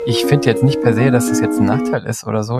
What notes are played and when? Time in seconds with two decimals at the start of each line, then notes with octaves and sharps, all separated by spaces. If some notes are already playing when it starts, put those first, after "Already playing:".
Already playing: A#4
0.09 F4
0.24 C#4
0.38 C#4
0.53 A#4
0.68 D#4
0.83 B3
0.98 B3
1.13 G#4
1.28 D#4
1.43 B3
1.57 B3
1.73 G#4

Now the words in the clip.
Ich finde jetzt nicht per se, dass das jetzt ein Nachteil ist oder so.